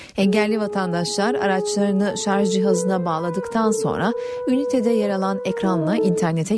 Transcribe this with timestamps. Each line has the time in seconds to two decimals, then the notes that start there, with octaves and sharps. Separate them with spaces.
0.24 G#4
0.46 G#4
0.70 G#4
2.06 A4
2.74 B4
2.97 C5
3.20 B4
3.43 A#4
3.65 A4
3.88 A#4
4.11 B4
4.79 B4
5.02 C5
5.25 B4
5.48 A#4
5.64 E4
5.81 D#4
5.98 A4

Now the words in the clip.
Engelli vatandaşlar araçlarını şarj cihazına bağladıktan sonra ünitede yer alan ekranla internete